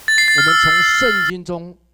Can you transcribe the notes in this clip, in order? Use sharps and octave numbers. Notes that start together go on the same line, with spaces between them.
A6
C7
A6
F6
E6